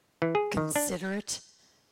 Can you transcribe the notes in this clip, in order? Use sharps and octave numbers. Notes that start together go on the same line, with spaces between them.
E3
G#4
D#3
D4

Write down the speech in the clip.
considerate,